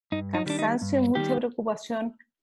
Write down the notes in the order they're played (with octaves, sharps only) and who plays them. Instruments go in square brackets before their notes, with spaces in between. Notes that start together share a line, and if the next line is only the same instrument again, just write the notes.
[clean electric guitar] G2 D#4
D#4
D#3 G3 D4
D#4
G2
D#3 G3 G4